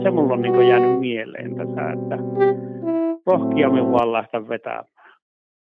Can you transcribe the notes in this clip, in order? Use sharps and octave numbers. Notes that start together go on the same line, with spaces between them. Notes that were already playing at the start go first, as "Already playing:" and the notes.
Already playing: B2 G3 B3
F#4
B2 G3 C4
G4
E4
A2 F#3 A3 C4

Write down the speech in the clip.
Se mulla on niin jäänyt mieleen tässä, että rohkeammin vaan lähteä vetämään.